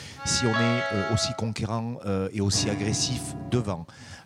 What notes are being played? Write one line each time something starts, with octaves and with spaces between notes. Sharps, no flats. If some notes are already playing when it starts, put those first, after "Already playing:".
C#4
C#5 E5
D#2 A2 C#3 F#3 D4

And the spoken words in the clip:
Si on est euh, aussi conquérant et aussi agressif devant,